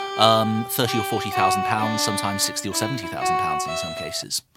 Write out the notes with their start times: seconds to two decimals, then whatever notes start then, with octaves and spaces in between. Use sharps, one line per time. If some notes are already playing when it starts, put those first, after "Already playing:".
Already playing: G4
0.86 G4
1.32 F#4
1.79 D4
2.72 E4
3.19 F#4
3.66 E5